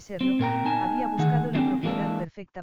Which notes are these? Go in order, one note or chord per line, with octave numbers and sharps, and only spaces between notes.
C4
A#2 A#4 G5 A#5
B3 D#4 G#5 A5
D2 D#3 G#4 F#5
F#3 A#3 C4 D4 G4 G#4
E3 G#3 A#3 D4 A4